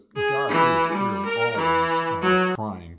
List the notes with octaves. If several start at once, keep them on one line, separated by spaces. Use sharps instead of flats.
G#4
E3
G3
A#4
E3
F#3